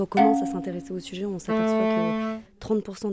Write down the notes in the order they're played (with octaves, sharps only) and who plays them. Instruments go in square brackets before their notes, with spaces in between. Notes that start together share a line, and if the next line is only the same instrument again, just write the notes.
[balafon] C#4 F5 F#5
[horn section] A3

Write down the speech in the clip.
on commence à s'intéresser au sujet, on s'aperçoit que 30%